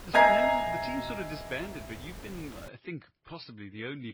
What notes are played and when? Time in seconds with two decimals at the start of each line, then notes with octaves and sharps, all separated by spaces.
0.13 D#5 E5 G#5 A#5 G#6 C7